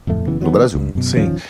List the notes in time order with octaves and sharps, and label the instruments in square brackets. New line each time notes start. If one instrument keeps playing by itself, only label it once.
[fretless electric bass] D1 F2 A2 A3
F#1 C#3 E3 B3
D#3 F#3 A#3 B3
C#2 G2
F#2 B2
D1 D#3 F3 C#4